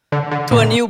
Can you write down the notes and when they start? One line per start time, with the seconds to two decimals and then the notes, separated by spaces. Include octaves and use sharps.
0.12 D3
0.31 D3
0.51 A#2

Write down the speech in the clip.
to a new